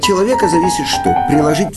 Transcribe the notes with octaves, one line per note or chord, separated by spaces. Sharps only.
B5
A#5
A5
A#5
G#5
G5
F#5
G5
F5
E5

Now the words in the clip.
человека зависит что? Приложить